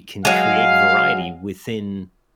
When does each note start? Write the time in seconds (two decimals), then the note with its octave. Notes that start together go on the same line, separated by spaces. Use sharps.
0.25 F#3 G#3 F5